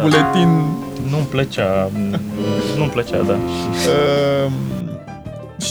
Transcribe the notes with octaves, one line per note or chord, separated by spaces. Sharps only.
C#3 F4 F#4 G#4
G#2 G3 B4
F2 F4